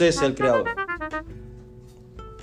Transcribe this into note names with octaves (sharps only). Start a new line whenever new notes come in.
C#4
G#4
C5
A#4
G4
F4
D#4
D#4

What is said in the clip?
es el creador.